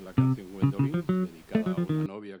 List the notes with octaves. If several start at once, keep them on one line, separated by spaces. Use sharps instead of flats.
C3
C#3
C#3
F3
F#3
A3
F#3
F3
D#3